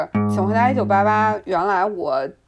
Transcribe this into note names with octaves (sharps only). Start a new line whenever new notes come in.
G#2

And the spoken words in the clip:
《请回答一九八八》，原来我。